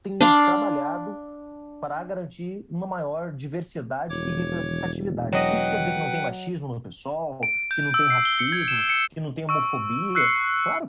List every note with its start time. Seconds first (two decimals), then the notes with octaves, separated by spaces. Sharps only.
0.21 D4 D5 F5 C6
4.10 E1 C#5 D6
5.33 F#3 B4 D#5 F#5 G5
7.43 D7
7.71 G6
7.94 E6
8.10 C7
8.25 G7
8.39 C#7
8.52 G#6
8.68 E7
8.90 C#7
9.49 C#6 E6 D7
10.15 E6 F#6 C7 C#7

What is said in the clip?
tem trabalhado para garantir uma maior diversidade e representatividade. Isso quer dizer que não tem machismo no pessoal, que não tem racismo, que não tem homofobia? Claro